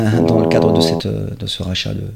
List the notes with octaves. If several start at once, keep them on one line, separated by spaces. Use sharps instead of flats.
E2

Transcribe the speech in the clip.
dans le cadre de, cette, de ce rachat